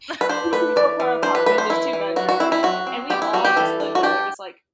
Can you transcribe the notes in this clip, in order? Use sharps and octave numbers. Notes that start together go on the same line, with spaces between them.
B4
D4 C5
A3 B4
E3 D5
E3
D4 C5
B4
A3 B4
C5
E3 E4
E3
F#3 F#4
F#4
C4 E4
E4
F#3 F#4
C4
B3 G4
E4
G3 F#4
G4
E3 A4
D4
F#4
D4 G4